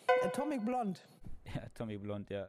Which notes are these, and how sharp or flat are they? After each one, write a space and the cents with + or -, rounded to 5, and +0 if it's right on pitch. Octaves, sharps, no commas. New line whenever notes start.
B4 +45 F#5 -25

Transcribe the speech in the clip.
Atomic Blonde. Ja, Tommy Blond, ja.